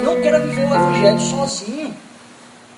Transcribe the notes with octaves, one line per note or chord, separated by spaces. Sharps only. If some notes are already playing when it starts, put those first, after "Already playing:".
Already playing: B3
F#3 A#3
D3
F#3 A#3
D3 F3
F#3 A#3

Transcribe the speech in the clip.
Não queira viver o evangelho sozinho.